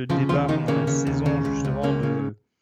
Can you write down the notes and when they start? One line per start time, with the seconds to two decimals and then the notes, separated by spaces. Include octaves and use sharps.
0.10 C#3 F3 F4
0.29 D#2 F3 F4
0.48 D#2 D#3 D#4
0.68 C#3 A#3
0.87 C#3
1.07 D#2
1.26 C#3
1.45 C#2
1.65 C#2
1.83 C#3 A#3
2.03 C#3